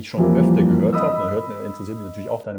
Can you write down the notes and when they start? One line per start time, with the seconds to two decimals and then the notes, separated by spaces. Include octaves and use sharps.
0.18 F2 E3 F3 G3 A#3
0.93 D#5 B5 D#6 E6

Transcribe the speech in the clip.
ich schon öfter gehört habe, und hört, interessiert mich natürlich auch deine